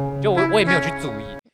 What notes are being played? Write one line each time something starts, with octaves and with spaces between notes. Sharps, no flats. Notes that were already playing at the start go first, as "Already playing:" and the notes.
Already playing: C#3
E4
C#4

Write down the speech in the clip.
就我我也没有去注意，